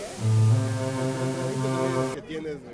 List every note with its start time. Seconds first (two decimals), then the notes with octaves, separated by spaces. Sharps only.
0.17 A2
0.52 C3
1.57 C3